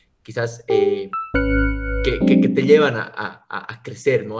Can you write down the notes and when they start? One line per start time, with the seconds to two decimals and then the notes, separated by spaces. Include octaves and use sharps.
0.70 G4
1.13 E6
1.34 G#1 C#4 B4 F6 F#6 C#7
2.21 F#3 G#3 C4 D4